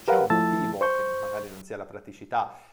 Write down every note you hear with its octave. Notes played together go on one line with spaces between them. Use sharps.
G4 A#4 B4 F5 F#5
F3 A3 E4 A5 E6 A6
C5 C#6 G6